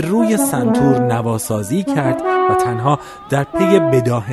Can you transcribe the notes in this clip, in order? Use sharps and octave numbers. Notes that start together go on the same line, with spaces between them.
E4
C#4
B3
A3
B3
C#4
E4
F#4
E4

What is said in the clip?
روی سنتور نواسازی کرد و تنها در پی بداهه